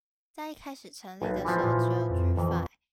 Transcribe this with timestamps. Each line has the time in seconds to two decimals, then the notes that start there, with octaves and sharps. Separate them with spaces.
1.22 B1
1.45 E3 F3
1.63 A#2
2.10 F2
2.37 F2 E3